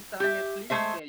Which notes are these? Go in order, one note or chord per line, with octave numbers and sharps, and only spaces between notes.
G4 E5
G#3 A3 C5 E5